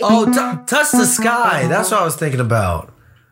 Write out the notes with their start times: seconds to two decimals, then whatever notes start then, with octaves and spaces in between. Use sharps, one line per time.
0.09 A3
0.27 B3
0.93 B3
1.18 A3
1.44 F#3
1.62 E3
1.79 F#3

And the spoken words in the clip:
Oh, t- touch the sky. That's what I was thinking about.